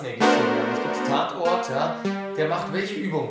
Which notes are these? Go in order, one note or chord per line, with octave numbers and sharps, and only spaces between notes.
A3 B3 D4 F#4 A#4 C5
A#3
G3